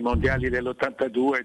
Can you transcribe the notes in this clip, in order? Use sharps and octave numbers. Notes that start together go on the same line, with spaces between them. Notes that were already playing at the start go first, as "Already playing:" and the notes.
E2
C#3
B2
E2